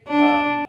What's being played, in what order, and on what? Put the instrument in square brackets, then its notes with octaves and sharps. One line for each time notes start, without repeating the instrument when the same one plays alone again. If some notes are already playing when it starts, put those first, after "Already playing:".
[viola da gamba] D4